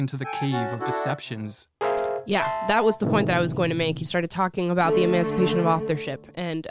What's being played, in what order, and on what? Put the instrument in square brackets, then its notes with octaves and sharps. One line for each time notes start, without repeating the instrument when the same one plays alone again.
[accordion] A4 G5 G#5
C#4 F#4 A5
D4 E4 F#4 A4
C3
[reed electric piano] G#4 A#4 C5 E5 F5
E5 A5 C6
A2 C3 D#3 E3
[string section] D3 A3